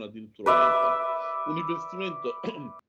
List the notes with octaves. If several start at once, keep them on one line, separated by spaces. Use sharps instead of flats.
B4 D5 E5